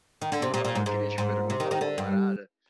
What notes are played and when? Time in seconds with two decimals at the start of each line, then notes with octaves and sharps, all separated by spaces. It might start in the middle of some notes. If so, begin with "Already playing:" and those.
0.22 D#3
0.32 D3
0.42 C3
0.54 A#2
0.65 A#2
0.75 G#2
0.86 G#2
1.18 G#2
1.50 C3
1.60 D#3
1.71 D#3
1.81 D3
1.98 G2